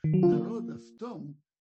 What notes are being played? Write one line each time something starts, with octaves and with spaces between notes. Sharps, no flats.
D#3
F#3
F4
A#3